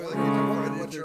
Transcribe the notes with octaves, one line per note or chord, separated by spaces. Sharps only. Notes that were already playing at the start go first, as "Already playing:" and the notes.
C#3 G#3 A3 C#4